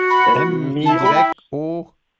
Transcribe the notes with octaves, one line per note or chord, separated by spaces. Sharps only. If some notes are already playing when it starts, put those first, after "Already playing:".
Already playing: F#4
B5
E4 A5
B5
G5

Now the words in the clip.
Euh, M-Y-O-K-I-N-E,